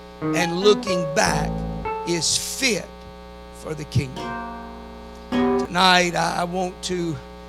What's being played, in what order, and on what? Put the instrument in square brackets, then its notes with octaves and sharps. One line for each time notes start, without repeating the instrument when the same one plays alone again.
[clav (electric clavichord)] D#3
G#5
B3
C#5
A1
A4
[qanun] A#3 F#4 C5
[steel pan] B3 [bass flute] G4 [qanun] C#5 D#5 C#6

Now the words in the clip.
and looking back is fit for the kingdom. Tonight, I want to